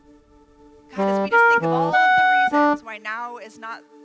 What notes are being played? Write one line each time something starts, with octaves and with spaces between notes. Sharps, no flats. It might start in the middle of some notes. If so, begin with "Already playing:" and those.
G3
A#4
E3
F#5
D4